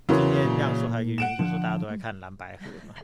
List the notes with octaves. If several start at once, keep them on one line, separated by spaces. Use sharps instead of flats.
E2 C#3 E3 F#3 A#4 C6
A#2 A#3
F#5 D7 E7
D3 F3